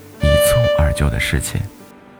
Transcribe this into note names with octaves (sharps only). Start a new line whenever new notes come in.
D5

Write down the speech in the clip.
一蹴而就的事情。